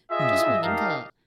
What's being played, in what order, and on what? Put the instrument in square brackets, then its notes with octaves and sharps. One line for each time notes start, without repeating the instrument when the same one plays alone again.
[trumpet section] F4 G4 G#4 D#5 E5
D#4 G4 A#4 D#5 F5 A5